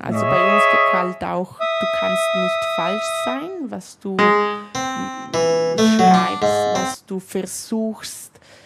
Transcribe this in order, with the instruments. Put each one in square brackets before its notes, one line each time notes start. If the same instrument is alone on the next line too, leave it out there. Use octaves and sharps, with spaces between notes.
[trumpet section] G#4 C#5 D#5 E5
[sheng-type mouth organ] E5 D#6
[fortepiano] G#3
[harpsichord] C4
E3
A3
F#3
D4
G#2
C4